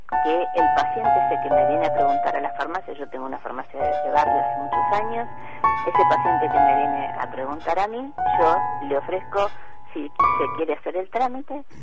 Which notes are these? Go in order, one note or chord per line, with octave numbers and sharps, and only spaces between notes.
F#5 A5
F#5 A5
F5 G#5
D5 F#5
F5
D5 F#5
A5
F5 G#5
G#5 B5
A5 C#6
G#5 B5
F#5 A5
F#5
F5 G#5
F#5
G#5
A5
G#5 B5
C#6
B5 D6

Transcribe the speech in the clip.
que el paciente ese que me viene a preguntar a la farmacia? Yo tengo una farmacia de, barrio hace muchos años. Ese paciente que me viene a preguntar a mí, yo le ofrezco si se quiere hacer el trámite,